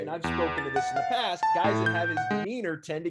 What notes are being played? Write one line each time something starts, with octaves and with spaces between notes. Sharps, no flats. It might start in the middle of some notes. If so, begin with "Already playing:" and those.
E2
A6
F#5
F5
A5
A2
G6
F#5
G#3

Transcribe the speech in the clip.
and I've spoken to this in the past, guys that have his demeanor tend to